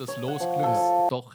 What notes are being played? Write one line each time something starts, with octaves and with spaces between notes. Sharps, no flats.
C#5
F#5
F3
A4
F4